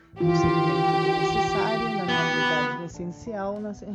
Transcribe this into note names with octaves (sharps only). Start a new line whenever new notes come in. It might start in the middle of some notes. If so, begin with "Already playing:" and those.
D#3 E3 F4 G4
B3